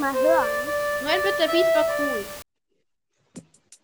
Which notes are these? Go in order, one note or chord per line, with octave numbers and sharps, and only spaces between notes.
C5
D5
D5
D5
E5
D5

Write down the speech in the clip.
mal hören? 9-Bit, der Beat war cool.